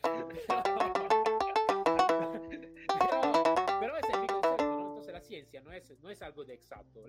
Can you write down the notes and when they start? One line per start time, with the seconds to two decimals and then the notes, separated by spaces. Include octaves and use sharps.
0.04 E3 E4
0.50 F#3 F#4
0.65 G3 G4
0.80 F#3 F#4
0.95 G3 G4
1.10 A3 A4
1.26 A3 A4
1.40 G4
1.56 A4
1.69 G3 G4
1.86 E3 E4
1.99 F#4
2.09 E3 E4
2.89 G4
3.01 F#4
3.12 E4
3.23 D3 D4
3.34 E3 E4
3.45 E3 E4
3.56 F#3 F#4
3.68 G3 G4
4.03 A4
4.13 G3 G4
4.29 G3 G4
4.43 E3 E4
4.59 D3 D4